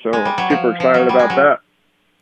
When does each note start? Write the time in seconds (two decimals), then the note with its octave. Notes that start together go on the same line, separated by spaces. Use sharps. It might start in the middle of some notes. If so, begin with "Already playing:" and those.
0.13 G#3
0.25 G3
0.38 F#3
0.50 F3
0.80 F3
0.94 F#3
1.09 G3
1.19 G#3
1.30 F#3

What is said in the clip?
So super excited about that.